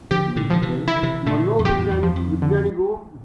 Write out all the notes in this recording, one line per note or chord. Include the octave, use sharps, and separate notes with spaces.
D3 F3 G4
A#2 D3
D3 F3
C3 E3
E3 E4
D3
C3 E3
A#2 D3 A3
F2
E2 G2 G4
A2
E2 G2
F3
F2
D3